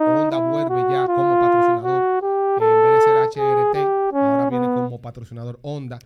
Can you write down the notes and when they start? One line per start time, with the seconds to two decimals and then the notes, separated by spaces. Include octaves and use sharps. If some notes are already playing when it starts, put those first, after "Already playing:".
Already playing: D#4
0.31 E4
0.69 F#4
1.08 F4
1.84 F#4
2.22 G4
2.60 A4
3.37 G#4
3.75 G4
4.13 C#4
4.51 B3